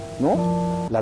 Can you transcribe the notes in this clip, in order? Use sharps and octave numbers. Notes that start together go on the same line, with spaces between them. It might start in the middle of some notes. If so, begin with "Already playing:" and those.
Already playing: E4 A#4 E5 G5
F3 E4 A#4 D5 A5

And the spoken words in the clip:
¿no? La